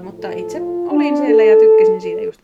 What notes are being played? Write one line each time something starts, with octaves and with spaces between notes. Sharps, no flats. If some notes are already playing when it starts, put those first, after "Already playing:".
Already playing: A2 F3
A4
F4
D4
A4
A4